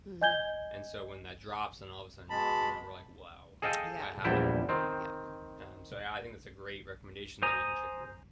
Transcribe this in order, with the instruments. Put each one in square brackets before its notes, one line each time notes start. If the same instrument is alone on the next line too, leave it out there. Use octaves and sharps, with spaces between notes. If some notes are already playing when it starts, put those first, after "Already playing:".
[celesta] D#5 G#5 G6 G#6 G7
[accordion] B2 G#3 B5 [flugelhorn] A5
[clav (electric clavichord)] G#4 A4 D#5 F5 G5
A#1 E2 G3 E4 E5 G5
D#3 C4
[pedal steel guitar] C5 G#5 A#5 D#6